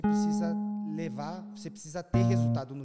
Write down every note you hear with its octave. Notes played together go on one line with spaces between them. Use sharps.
G#3
A#2